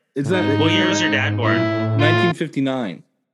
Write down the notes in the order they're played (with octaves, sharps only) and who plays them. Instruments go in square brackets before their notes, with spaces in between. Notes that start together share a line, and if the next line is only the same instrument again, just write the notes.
[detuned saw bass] A2
[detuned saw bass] G#2 [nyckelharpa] D#4
[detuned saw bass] A2 [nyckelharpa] E4
[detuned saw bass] A#2
A2
[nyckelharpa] F4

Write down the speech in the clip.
Is that what year right? was your dad born? 1959.